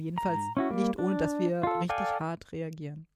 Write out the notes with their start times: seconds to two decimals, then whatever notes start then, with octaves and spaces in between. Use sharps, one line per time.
0.18 A#5
0.57 C#4 E4 F#4
0.70 G3 A#3
0.99 D4
1.63 F4 A4
1.89 A4 D5 F5 G5 G#5